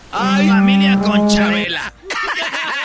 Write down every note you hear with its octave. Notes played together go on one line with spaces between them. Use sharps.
G3
G#3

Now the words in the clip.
Ay, Familia con Chabela.